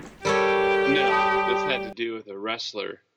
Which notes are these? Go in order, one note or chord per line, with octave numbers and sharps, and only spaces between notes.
G3 G4 A4 A#4 C#5 G5 B5
A5 B5 D#6